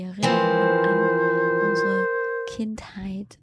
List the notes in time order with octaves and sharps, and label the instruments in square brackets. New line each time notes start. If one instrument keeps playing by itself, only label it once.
[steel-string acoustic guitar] E3 F3 C4 [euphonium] A#4 [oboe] C5